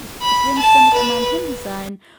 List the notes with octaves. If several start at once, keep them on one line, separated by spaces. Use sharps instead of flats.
B5
A5
B4